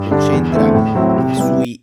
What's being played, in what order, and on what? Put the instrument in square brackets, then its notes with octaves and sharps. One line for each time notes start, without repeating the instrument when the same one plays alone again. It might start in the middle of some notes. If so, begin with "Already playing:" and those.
Already playing: [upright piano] G2
D3 G3 D4
E2
D3 A3 C4 E4
A2
F#3 C4 E4
C3
G3 B3 E4